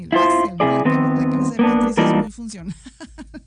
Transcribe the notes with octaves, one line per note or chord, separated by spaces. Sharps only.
E4 F4 C5
C3 E4 G#4 D5
D#3 B3 C4
A#3 B3 D4
E3 G3 A#3 D4 D#4 F4